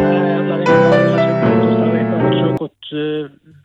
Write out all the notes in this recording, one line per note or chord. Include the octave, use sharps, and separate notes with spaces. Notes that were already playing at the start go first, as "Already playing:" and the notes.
Already playing: D3 G3 C5
C3 E3 G3 B4
D5
E5
A#2 F#3 A3
C3 D#3 F#3